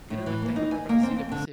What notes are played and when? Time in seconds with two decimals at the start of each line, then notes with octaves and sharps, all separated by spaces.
0.10 A2
0.26 E3
0.42 A#3
0.56 D#4
0.71 G#5
0.89 A#3
1.03 C4
1.17 F2
1.32 D3